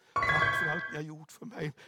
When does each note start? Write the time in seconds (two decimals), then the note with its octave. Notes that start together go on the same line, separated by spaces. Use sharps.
0.16 C#6
0.23 B6
0.29 G#6
0.36 C#6
0.42 G6